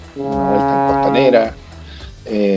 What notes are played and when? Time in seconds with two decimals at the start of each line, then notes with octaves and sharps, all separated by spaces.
0.17 C#3